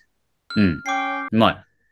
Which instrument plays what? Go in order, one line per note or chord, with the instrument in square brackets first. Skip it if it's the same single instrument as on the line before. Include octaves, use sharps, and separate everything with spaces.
[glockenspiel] F6
[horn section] C#4 G5 [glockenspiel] D6 C7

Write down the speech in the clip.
うん。まあ、